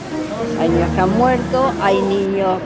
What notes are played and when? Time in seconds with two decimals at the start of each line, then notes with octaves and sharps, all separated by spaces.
0.11 D#4
0.40 A#3
0.68 D#2
0.98 F#3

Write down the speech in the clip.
Hay niños que han muerto, hay niños